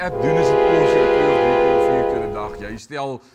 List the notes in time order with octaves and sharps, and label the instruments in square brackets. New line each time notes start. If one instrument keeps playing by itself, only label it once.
[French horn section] C3 G#3 F4 G4 G#4 B4